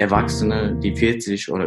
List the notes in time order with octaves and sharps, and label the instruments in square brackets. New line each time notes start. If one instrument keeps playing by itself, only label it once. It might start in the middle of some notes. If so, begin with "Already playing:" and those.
[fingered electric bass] D#2 C3 E3 A#3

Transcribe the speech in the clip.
Erwachsene, die 40 oder